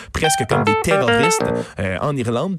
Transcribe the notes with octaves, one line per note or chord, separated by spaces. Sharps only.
G5
G1
A4
G3
A#3
A4
A#1